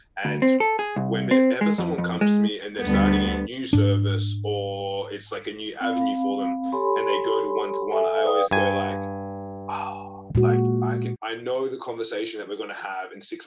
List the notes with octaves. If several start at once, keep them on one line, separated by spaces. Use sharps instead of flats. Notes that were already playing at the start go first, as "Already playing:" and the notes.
D2
C4
A4
G#4
C2
C4
G#3
F2
F2
G#3
D2 G3 B3
G#2 D4
C4 F5 B5
G4 A4 C#5 G#5 B5 C6
A4 E5 G#5
B4 D5 F5 G5 D#6
G2 G#5
A#2 G#3 F#4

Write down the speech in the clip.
And whenever someone comes to me and they're starting a new service or it's like a new avenue for them, and they go to one to one, I always go like, oh like I can I know the conversation that we're going to have in six